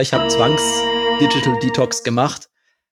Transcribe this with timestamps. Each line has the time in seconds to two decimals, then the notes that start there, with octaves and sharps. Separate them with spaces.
0.13 C#2 A#3 E4 A#5 B5 E6